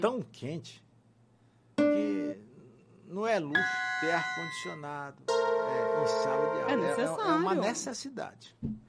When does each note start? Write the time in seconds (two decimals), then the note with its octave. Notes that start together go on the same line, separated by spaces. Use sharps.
1.78 D4
3.55 F#5 C6 G#6 B6
5.28 A3 A#4 C5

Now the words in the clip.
tão quente que não é luxo ter ar-condicionado é, em sala de aula. É, necessário. é, é uma necessidade